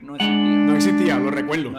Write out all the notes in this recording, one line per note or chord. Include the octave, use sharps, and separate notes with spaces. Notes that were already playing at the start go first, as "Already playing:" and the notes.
G#3 D4 F#5